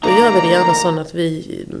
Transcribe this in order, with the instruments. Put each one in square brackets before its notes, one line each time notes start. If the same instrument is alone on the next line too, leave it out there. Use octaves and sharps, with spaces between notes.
[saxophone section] D2 A#3 [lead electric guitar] D#4 D5 [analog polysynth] A#5